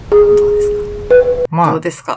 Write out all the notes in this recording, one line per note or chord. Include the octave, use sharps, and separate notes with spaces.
G#4
B4